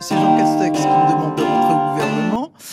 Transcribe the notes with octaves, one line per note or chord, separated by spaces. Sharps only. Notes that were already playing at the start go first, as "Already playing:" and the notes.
Already playing: F4 C5
D#3 G3 A#3
D3 G3 C4
G3 A#3 F4
A3 D4 A4